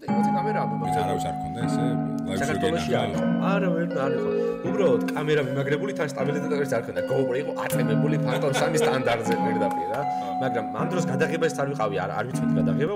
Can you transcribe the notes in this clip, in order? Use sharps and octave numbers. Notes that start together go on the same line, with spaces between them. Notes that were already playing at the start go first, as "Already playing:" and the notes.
D#3 G#3 C4 G#5
F#5
D#3 A#3 C#4
F5
F3 A#3 C#4 C#5
C5
A#4
G#4
A#4
F#3 C4
C#5
F#3 C4
C5
D#3 A#3 C#4 C5
C5
A#4
A#4
F#3 C4 G#5
F#5
D#3 F#3 C4
D#3 A#3 C#4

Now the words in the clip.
და იმაზე კამერაა მე მაგრამ არავის არ მქონდა ესე live streaming-ში არ იყო. არა, ვერ არ იყო. უბრალოდ კამერა მიმაგრებული თან სტაბილიზატორიც არ მქონდა. GoPro იყო აწებებული Phantom 3 სტანდარტზე პირდაპირ რა. მაგრამ ამ დროს გადაღებას არ ვიყავი, არ არ ვიცოდი გადაღება,